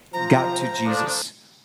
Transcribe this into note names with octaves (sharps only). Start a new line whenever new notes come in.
F3 C5 A#5
F3 D4 A4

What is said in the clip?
got to Jesus.